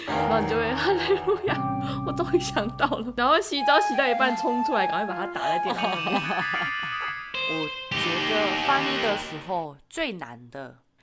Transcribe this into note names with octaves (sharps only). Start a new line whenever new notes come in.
A1 E2 D#3 F5 G5
A1 C3 G3 C#4 G5 D6
G#5
G5
F5
A5
G#5
F4
G#5
D6 G6 C#7 D#7 F7 F#7
D#7 E7
D#6 F#6 G#6 A6 C#7 D7
D6 D#6 A6 B6 C7
F6 G#6 C#7 D7 F7 F#7
D#6 G#6 C7 D#7
C5
D#4 G4